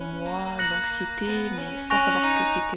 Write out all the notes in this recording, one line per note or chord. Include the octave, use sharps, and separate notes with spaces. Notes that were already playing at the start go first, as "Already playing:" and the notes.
Already playing: C#4 B5 F#6
A#3
F#6 A#6 C#7 F#7
B3
C#4
C#4 G#5 C#6 F#6 A#6 F7
D#4